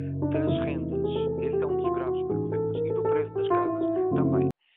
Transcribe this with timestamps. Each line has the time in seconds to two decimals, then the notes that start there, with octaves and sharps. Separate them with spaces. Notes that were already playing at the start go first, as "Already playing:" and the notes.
Already playing: F#1 F#2 C#3
0.22 D4
0.34 D#4
0.47 E2 C3 E3 A3 E4
0.70 D#4
0.93 G4
1.04 G#4
1.16 A4
1.27 A4
1.38 A4
1.53 G4
1.68 F#4
1.84 F4
2.06 F#4
2.29 A1 G#2 E3 G#4
2.52 A4
2.75 A#4
2.90 A4
3.05 A4
3.35 G4
3.50 F4
3.65 E4
3.81 E4
3.96 F#4
4.11 F#2 C#3 F3 A3 C4 F4
4.23 E4
4.33 F#4